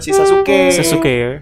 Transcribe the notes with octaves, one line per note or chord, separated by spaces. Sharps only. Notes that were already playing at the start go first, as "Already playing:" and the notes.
G4
C#4
E4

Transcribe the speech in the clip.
si Sasuke. Sasuke ya.